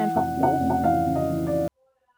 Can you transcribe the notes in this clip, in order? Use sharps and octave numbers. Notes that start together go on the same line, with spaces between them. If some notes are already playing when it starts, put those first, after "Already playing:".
Already playing: E3 F#5
F1 F#5
C#3
F#5
F1
F#5
E3 F5
C#3
D#5
E3
D5